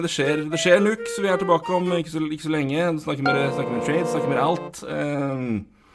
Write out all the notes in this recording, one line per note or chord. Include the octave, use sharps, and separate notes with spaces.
A#4
E5
A4
A#4
G4
A#5
F#4
D3 F3 A#3 B4 C5 F#5 F6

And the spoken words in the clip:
det, skjer, det skjer nuk, så vi er tilbake om ikke så, ikke så lenge. Snakker mer, snakker mer trade, snakker mer alt. Eh,